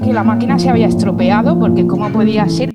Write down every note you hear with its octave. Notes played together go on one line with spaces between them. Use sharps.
A2
A#3
F3
A#1
A2
A#3
F3
A#1
C#3
A3
E3